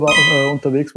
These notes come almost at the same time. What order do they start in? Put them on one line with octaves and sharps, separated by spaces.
D#6 C6 B5